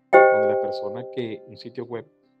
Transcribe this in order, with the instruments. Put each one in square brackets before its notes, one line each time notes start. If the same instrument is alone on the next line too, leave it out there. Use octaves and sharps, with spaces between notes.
[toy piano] G4 C5 D#5 G5